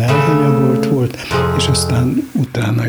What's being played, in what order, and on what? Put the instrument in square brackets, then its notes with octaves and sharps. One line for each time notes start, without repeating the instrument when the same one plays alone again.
[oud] C#3 A3 B4
F2 C3 G#4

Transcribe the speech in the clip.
elhanyagolt volt, és aztán utána